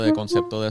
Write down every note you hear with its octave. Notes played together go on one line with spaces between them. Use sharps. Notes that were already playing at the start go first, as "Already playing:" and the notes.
D#4
F4